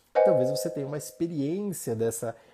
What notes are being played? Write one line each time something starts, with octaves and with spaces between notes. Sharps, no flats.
B4 C5 D#5 F#5 G#5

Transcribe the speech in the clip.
talvez você tenha uma experiência dessa